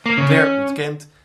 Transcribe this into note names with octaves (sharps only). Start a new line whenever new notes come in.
A#3
C#3
C#4